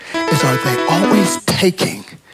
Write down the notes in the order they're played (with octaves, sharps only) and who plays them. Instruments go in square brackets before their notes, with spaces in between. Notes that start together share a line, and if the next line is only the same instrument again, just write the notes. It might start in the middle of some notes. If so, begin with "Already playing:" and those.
[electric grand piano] E4
A4
B4
A4
F#4
E4
D4
B3
E4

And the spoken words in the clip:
is are they always taking